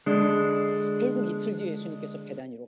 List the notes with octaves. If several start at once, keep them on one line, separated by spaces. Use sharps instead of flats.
D3 G#3 D4